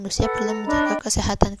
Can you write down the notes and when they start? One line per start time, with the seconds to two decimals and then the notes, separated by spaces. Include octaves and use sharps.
0.18 A4 B4 F#5
0.47 A#5
0.65 C#4 D4 D#5 B5
0.84 G5